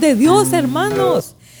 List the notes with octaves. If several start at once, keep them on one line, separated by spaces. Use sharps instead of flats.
C3
E3
D3